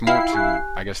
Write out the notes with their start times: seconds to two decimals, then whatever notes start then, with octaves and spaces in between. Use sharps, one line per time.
0.07 E4 F4 F5 G5 B5 C7
0.33 G4 G#5 F#6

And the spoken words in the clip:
more to I guess